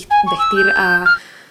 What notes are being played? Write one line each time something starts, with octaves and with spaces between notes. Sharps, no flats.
G#5
C#6
E6
G6
F6